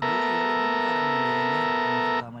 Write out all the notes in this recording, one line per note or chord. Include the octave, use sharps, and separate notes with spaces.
B3 A4 A#4 E5 A#5